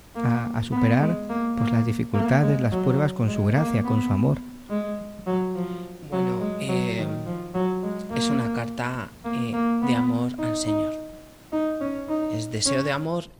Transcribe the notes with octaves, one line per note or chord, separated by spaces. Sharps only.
A#3
B3
G#3
A#3
A#3
A#3
G#3
F#3
G#3
A#3
B3
G#3
F#3
F3
F#3
G#3
F#3
D#3
F3
F#3
G#3
A#3
A#3
A#3
B3
D#4
D#4
D#4
C#4
D#4
C#4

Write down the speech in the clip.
a, superar pues las dificultades, las pruebas con su gracia, con su amor. Bueno, eh, es una carta eh, de amor al Señor. Es deseo de amor.